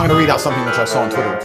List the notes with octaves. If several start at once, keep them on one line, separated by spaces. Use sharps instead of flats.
C3 B3 D#4 G4 G#4
F3 D4
E4 F#4 G4 A4
A#2 E3 G4 A#4 B4 E5
A2
G#2 F3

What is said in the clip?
going to read out something which I saw on Twitter, which